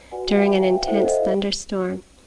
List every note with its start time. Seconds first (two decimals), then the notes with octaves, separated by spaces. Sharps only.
0.11 F#4 B4 D5 F#5 G#5
0.30 G5
0.37 E5 F#5
0.61 F5 G5
0.86 E4 A4 C5 E5 F#5
0.98 F#5
1.05 D#5 F5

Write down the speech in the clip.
during an intense thunderstorm